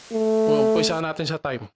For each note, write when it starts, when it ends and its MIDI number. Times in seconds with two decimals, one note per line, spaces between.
0.13 0.93 57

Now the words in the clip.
uh, puisa natin sa time.